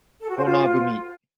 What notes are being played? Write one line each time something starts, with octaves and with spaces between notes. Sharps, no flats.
A4
F#4
C5
F4